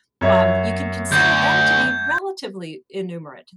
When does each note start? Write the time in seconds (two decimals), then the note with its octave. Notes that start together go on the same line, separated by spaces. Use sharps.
0.21 F#2 C#5 E5
1.12 D2 G6 G#6